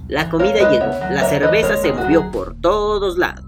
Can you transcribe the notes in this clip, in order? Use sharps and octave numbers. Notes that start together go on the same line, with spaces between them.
E3
A#3 A#4 C#5
G#3 B4 D#5
B3 C#5 E5
F#3
A#3 C#5 E5
E3 B4 D#5
G#3 A#4 C#5
D#3 G#4
F#4
F#3
G#4